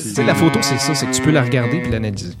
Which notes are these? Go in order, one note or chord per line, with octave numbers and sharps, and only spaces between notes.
C#3
C3
B2
B2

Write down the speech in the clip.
pas la photo, c'est ça, c'est que tu peux la regarder puis l'analyser.